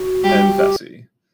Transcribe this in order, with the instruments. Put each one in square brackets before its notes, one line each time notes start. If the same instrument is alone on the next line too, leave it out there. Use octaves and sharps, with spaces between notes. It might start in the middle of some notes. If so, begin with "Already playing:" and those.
Already playing: [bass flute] F#4
[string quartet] G3 G4
[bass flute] F#4
G4